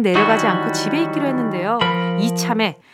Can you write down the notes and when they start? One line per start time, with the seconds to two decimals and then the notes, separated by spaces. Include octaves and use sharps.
0.15 D#3 E3 F#3 G3 F#4
1.81 F3 A#4 B5